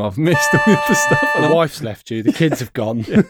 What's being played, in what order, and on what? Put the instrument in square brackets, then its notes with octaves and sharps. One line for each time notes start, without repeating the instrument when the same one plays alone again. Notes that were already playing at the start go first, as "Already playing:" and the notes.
[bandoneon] D5 A5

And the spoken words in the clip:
I've missed all the stuff. And the I'm wife's left you, the kids have gone,